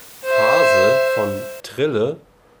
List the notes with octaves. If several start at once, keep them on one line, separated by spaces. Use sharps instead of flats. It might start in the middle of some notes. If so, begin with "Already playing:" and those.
C5 E5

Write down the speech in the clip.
Phase von Trille.